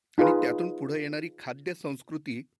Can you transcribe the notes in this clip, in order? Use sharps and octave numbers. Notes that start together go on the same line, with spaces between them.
D#4 F4 G#4 B4